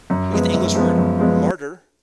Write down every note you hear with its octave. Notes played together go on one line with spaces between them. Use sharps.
F#2
F3 G#3 B3
F#2
F3 G#3 B3
F#2
F3 G#3 B3